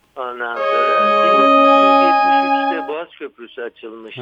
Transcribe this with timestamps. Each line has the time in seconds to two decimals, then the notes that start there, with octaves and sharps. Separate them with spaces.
0.56 G#4 C#5 D#5
0.99 G#3
1.34 C#4
1.65 G#5
2.20 C#4